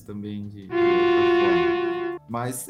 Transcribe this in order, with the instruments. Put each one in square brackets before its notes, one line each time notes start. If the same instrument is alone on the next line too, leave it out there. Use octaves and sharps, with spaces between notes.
[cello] F4 F#4